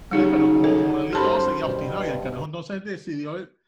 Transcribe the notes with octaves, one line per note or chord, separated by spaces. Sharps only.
C#3 F#3 G3 D#4 G4
A4
F#2 G4 C5 A5 B5
G2 B2